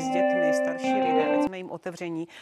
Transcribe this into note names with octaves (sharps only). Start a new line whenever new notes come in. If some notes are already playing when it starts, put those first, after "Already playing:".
Already playing: C4
D5
C4 C5
C4 A#4
D4 C5